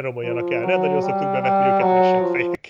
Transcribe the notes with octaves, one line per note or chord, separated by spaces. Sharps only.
F3
F#3
G3
G3
F#3
F3